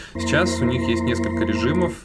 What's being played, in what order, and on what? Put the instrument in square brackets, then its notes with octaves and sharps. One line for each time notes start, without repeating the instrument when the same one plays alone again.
[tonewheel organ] F2 A#3 E4 C5 A#5 C6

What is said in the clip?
Сейчас у них есть несколько режимов